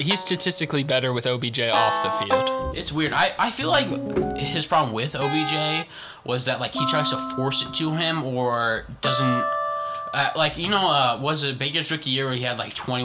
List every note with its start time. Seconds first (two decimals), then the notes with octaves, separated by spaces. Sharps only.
0.11 F#3
1.73 E3 A3
2.30 C4 C5
3.61 B2
3.76 C4
3.91 C#4
4.06 G#3
4.22 F#5
4.42 D3
5.22 G#4 G5
6.75 C4 E5 C6 E6
9.04 D5 E5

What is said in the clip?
He's statistically better with OBJ off the field. It's weird. I, I feel like his problem with OBJ was that like he tries to force it to him or doesn't. Uh, like you know, uh, was it Baker's rookie year where he had like twenty